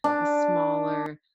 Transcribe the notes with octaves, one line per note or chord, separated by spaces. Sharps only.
D4